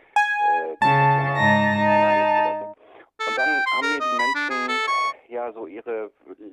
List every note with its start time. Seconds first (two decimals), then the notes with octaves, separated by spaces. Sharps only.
0.16 G#5
0.82 C#3 A5
1.35 G#2 D#4 A#6
1.76 D#4
3.20 A4
3.38 G5
3.66 C6
3.82 A#4
4.00 D#5
4.19 B5
4.35 D4
4.50 G#4
4.68 A4
4.87 C#6